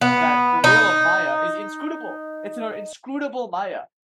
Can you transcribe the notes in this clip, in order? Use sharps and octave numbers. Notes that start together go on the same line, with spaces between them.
B3
D#4